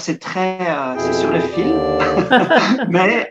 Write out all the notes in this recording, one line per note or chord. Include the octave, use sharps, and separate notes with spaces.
F2 B2 E4 G#4 G5
D#2 D3 D5